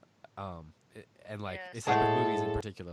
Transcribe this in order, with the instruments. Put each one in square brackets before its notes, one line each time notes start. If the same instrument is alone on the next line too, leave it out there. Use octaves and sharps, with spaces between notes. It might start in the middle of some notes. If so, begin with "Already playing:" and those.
[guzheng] A2 G#3 [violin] A4 [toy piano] C#5 F#5 A5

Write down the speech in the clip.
Um, and like Yes. it's like with movies in particular.